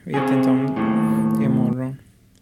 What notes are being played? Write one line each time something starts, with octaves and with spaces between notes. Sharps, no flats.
C3 G#4
D#2 A2